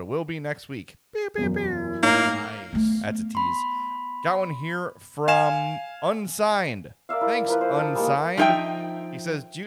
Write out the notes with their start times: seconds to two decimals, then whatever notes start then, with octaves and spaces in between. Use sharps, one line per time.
1.38 E1 F#2
2.03 A2 A#3 D#4 C#5
2.73 A3 B3
3.35 B5 C6
5.28 F5 G#5 E7
7.09 A#4 D5 E5 F5
7.21 E4 A#4 D5
7.47 F3 A#4 B4
7.61 C5
7.76 A5 D#6
7.95 G3 G#3 A#3
8.37 F3 D#4 G#4 E5 G5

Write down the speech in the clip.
it will be next week. Beep, beep, beep. Nice. That's a tease. Got one here from Unsigned. Thanks, Unsigned. He says, Do you